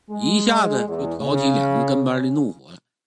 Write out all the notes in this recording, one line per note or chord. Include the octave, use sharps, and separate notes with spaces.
G#3
E2
C#3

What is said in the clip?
一下子就挑起两个跟班的怒火了，